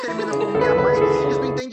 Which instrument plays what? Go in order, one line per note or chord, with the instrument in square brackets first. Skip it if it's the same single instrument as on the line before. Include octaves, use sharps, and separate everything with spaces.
[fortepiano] E3 E4
C#3 G#4
C#2 A4
B4
A4
C#2 B4
G#4
E3 A4
C#3